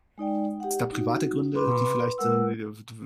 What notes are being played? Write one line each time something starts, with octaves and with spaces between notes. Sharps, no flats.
G#3 D#4 D5 G5
G4 F#5
D#4 F#4
B4 B5 C6 D6
G#3 A#4 F#5 E6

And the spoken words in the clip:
Gibt's da private Gründe, mhm. die vielleicht, äh,